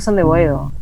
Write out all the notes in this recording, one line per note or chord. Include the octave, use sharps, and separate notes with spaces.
G#1 C#3 C#4